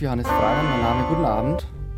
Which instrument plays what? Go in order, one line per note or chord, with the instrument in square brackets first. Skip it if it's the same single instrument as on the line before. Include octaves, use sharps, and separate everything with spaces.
[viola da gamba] B3 F4 C#5 [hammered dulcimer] C4 D4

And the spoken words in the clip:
Johannes Freimann, mein Name, guten Abend.